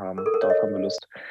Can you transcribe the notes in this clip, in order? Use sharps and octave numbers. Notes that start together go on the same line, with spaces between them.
A#4
A4
A#4
C#5
D#5